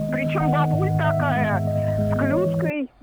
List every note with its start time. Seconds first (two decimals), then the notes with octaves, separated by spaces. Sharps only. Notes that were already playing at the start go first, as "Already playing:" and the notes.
Already playing: D#3 G#3 D#5
0.09 B3
0.26 D#3
0.40 D#3 F#5
0.57 D#3
0.73 G#2
0.88 D#3
1.04 D#3 E5
1.21 B3
1.36 G#3
1.52 G#2
1.67 D#3 D#5
1.83 G#2
1.99 G#3
2.16 B3
2.31 E3 C#5
2.46 E3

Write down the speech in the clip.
Причем бабуль такая с клюшкой